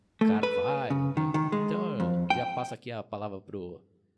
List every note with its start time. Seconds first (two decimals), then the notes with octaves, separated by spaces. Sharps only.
0.21 A3
0.43 B4
0.90 C#3
1.17 D#3
1.34 D#3
1.52 G#3
2.00 F2
2.30 G5